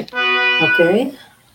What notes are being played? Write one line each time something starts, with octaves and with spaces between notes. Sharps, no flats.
B3 F#4 B4